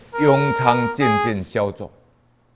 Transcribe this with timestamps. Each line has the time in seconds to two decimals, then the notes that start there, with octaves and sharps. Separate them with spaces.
0.15 A#4
1.01 G#4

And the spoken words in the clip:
痈疮渐渐消肿，